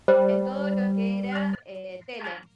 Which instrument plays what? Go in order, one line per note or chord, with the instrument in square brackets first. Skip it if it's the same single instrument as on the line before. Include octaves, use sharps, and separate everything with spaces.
[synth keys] G3 [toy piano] C5